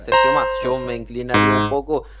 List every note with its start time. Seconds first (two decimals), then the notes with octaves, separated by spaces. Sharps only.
0.12 C5 A#5
1.34 G#2